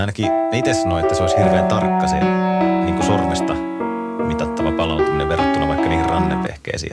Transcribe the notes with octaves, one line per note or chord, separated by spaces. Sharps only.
E4 E5 G5
E4
G4 C#5 E5
D5 F#5
F#3
E5 G5
F#3 F#5 A#5
F#3 D5 F#5
E4
C#4
E4
A#3
A#3
E4
G4
C#4
E4 F#5 A#5
F#3